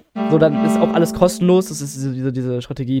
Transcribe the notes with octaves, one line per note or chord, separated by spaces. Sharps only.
G3 A3
G3 A3